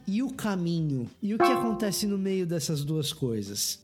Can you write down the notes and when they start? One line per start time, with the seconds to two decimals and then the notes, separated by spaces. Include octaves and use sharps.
1.40 F4 G5 C#6 E6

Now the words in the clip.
E o caminho? E o que acontece no meio dessas duas coisas?